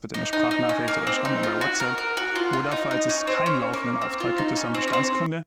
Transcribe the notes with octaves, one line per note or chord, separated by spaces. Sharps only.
D#4
D#4
D#4
C#4
A#3
C4
D#4
F4
F#4
A#4
A#4
F#4
F4
F4
D#4
D#4
C#4
C4
C#4
A#3
C4
F4
D#4
C#4
C4
C#4
C4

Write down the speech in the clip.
bitte eine Sprachnachricht oder schreib mir bei WhatsApp. Oder falls es keinen laufenden Auftrag gibt, das ist ein Bestandskunde,